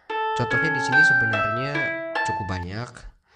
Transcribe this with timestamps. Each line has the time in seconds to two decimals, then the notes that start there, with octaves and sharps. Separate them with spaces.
0.10 A4
0.51 C#4
0.92 G5
1.33 E5
1.75 E4
2.15 A5